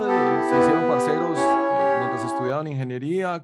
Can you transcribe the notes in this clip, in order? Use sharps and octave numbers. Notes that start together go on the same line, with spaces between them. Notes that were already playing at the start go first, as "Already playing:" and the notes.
Already playing: B3
G4 A4
E4
B3 B4
B3
G4
E4
C#4 C#5
C#4
G4
E4
C#4